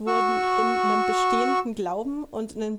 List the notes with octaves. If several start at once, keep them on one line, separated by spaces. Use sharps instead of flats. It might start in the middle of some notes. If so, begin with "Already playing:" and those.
F#4 C#6 E6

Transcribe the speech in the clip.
worden in einen bestehenden Glauben und einen